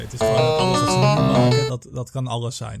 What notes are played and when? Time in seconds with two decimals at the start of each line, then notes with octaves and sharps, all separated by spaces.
0.21 A2
0.38 D#3
0.59 F#3
0.74 D4
0.88 F#3
1.02 G#3
1.17 C2
1.35 B2
1.51 A4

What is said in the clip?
Het is gewoon dat alles wat ze nu maken, dat, dat kan alles zijn.